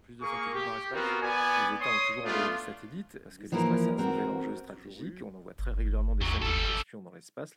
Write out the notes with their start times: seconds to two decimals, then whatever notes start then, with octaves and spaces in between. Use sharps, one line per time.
0.22 A#3 G#4 A#4 C#6
0.54 G4
0.93 B3 C4 F4 F#4 A#4
1.22 B3 D5 G#5
1.81 C#5 C6 D#6
2.24 A3 B3 D4 F4
3.52 E3 F3 A#3 E4 A#4
3.98 C4 F#4 A#4
5.59 G1
6.21 D#2 G#2 F#3
6.42 G1 G3 A4